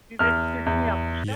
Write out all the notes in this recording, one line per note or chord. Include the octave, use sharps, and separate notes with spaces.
E2 F6
E2